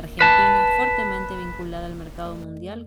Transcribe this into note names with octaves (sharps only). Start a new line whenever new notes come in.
B4 A5